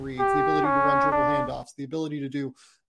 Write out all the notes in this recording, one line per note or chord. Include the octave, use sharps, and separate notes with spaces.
G4
C#4
D4